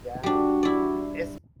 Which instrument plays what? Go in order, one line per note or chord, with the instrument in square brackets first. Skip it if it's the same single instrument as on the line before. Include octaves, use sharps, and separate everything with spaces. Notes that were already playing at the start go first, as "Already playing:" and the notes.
[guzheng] G3 D4 [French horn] F#4
[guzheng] E4 D5